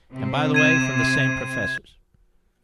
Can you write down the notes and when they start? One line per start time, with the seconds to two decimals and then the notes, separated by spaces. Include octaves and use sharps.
0.12 C3 C4
0.54 G#6 D#7 E7